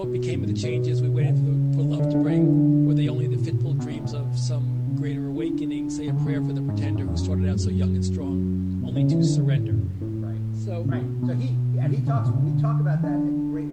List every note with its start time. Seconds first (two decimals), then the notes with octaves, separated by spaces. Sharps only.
0.03 B2
0.33 F#2
0.43 G#2
0.63 B2
1.20 D3
1.24 C#3
1.85 D3
1.99 D3
2.15 D3
2.26 D3
2.30 E3
2.45 D3
3.05 B2
3.36 A2
3.51 B2
3.66 C#3
3.79 B2
3.91 A2
4.05 B2
4.87 C#3
5.37 E3
5.48 D3
6.08 C#3
6.17 D3
6.26 C#3
6.68 G#2
6.83 G#2
6.95 F#2
7.07 E2
7.19 F#2
7.52 G#2
7.59 F#2
8.20 F#2
8.81 B2
8.96 C#3
9.11 E3
9.25 D3
9.40 C#3
9.56 A2
9.71 F#2
10.01 A2
10.84 C#3
10.92 B2
11.23 B2
11.83 D3
11.91 C#3
11.99 B2
12.07 C#3
12.16 A2
12.25 B2
12.35 C#3
12.43 D3
12.96 E3
13.03 D3